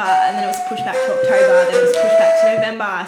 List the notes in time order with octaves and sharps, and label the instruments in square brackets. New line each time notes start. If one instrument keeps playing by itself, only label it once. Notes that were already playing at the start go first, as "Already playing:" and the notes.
[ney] F#5
C5
B4
E5